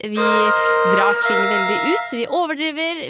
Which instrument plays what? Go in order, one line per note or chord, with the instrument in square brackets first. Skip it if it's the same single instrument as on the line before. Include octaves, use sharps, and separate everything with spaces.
[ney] A#4 [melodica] C5 D#5
[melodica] E5 F5 A#5